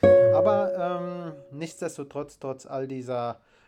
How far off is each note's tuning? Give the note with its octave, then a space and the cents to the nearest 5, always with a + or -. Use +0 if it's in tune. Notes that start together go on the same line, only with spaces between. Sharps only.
F4 +40 C#5 +0